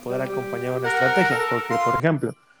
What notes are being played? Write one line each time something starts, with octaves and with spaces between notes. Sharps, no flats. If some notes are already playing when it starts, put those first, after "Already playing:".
G3
G4
A#4 F#5
A4
F5 C6